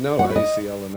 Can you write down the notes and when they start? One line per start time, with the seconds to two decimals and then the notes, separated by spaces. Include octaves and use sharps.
0.19 F#5
0.25 F#4
0.30 B4
0.36 D#5